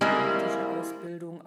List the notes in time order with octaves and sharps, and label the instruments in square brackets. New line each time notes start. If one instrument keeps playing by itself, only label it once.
[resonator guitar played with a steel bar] G3 G#3 A#3 C4 E4